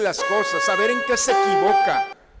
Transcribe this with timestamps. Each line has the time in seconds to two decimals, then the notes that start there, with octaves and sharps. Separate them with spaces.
0.19 C#5
1.28 G4
1.69 G5